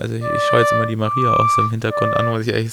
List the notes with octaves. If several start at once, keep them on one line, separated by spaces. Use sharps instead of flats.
D5
D6
D5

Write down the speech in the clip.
Also ich, ich schaue jetzt immer die Maria aus dem Hintergrund an, muss ich ehrlich